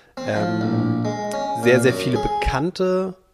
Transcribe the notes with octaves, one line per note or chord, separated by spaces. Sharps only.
C4
F3
A#1
G#3
C#4
A#2
F#2
G#4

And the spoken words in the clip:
ähm, sehr, sehr viele Bekannte,